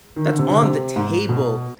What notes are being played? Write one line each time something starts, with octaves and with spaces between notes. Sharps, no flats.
D#3
D3
C3
D3
C3
G#2
B2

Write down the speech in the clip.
that's on the table